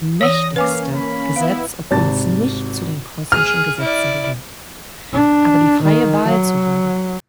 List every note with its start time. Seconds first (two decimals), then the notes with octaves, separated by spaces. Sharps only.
0.21 E3 C#5 D#6 A#6
0.56 A#3 C#4 B4 F5 G#5 D6
0.95 B5
1.36 B3 E4 F5
1.91 G#1 C3 A5 A6
3.32 G#4 F6
3.81 E4 D5
5.13 D4
5.83 D#3
6.28 F#3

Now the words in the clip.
mächtigste Gesetz, obwohl es nicht zu den kosmischen Gesetzen gehört. Aber die freie Wahl zu haben,